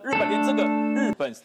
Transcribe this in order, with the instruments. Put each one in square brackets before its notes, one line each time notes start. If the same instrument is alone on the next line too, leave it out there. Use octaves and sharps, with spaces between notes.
[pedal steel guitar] A3 D4 A4